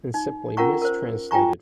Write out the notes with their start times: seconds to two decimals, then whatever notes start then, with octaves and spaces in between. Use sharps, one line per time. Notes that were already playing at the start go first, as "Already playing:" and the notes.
0.14 D#4
0.57 C#4 F4 A#4 F#5 A#5 C#6
0.82 A#4 C5
1.31 F4 G5 G#5 A#5 C#6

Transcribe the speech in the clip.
and simply mistranslated